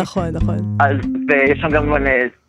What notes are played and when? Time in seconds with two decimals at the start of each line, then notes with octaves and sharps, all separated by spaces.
0.17 E1
0.40 G#2
1.03 C4
1.46 F1
1.70 G#1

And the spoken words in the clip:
נכון, נכון. אז, ויש שם גם אה,